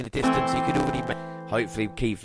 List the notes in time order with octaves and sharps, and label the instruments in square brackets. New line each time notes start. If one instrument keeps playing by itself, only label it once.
[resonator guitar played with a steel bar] E3 A3 C4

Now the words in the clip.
in the distance. You could already make. Hopefully, Keith